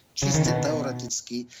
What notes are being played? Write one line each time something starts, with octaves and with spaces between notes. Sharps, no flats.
C#3
D#3
B2